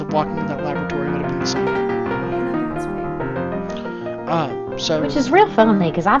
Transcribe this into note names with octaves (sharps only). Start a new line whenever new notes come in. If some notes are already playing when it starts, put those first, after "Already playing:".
Already playing: G3
G2
G4
A#3
G2 A#4
F3 C5
F2 A#4
A#3 F4
F2
C3 F4
C2
G3 G4
A#4
A#3 G4
A#2 G4
C2
A#4
F3
F4
A#3
D#3 D#4
D#2
F4
G3
F4
D#2
C3 A#4
F2 C5
G3 D#5
A#3 D#5
F3 A#4
A#2
D#5
A#3
C5
A#2
A#2 G4
C2
C5
A#3
C2 C5
D#3 A#4
D#2
G4
G3
D#2 D#4
A#2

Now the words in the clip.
of walking in that laboratory would have been the same. You know that's fair. Um, so Which is real funny because I've